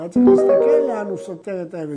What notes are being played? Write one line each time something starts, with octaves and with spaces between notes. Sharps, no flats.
B3
G4
D#5
C#5
A#4